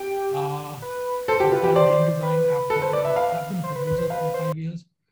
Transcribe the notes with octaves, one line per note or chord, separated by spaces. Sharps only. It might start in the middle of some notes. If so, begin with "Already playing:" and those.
Already playing: G4 G5
B4
A4 C5
G4
F4 B4
G4
C5 D5
B4
A4
C5
D5
E5
F5
C5
B4
B4
C5
B4 F5
C5